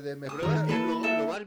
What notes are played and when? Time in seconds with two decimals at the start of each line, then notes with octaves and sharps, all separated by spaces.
0.29 D#6
0.43 D#3 A#4
0.69 A#3 E4 A4 B4
1.03 A4 E5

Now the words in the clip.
de mejor. es que lo, lo vas